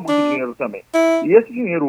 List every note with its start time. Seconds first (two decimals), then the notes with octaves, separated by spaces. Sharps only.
0.08 D4
0.94 E4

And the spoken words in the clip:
muito dinheiro também. E esse dinheiro